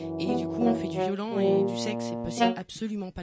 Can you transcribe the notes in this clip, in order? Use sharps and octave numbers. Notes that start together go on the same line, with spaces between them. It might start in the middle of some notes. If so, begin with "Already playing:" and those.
Already playing: F#2 E3
G3 B3
F#3 A#3
F#3
A#2 G3
F#3 A#3